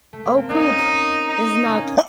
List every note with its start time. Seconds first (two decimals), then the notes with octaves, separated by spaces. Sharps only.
0.13 A3
0.25 A#3
0.37 C4
0.49 A#3 C#4 D#4
1.29 D#4
1.65 A#3 C#4 D#4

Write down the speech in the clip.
Oh poop, this is not.